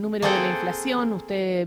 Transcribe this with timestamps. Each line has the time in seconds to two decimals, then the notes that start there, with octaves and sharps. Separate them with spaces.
0.22 A#3 C4 G#4 A4 F#5 G5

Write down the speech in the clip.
número de la inflación. Usted